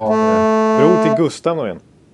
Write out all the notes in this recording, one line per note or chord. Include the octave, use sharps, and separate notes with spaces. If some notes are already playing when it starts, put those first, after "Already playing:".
A3